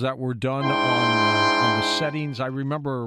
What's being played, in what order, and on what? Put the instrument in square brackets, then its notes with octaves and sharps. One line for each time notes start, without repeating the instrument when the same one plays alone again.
[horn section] G#2 D4 E4 G5 C6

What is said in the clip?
that were done on uh, on the settings. I remember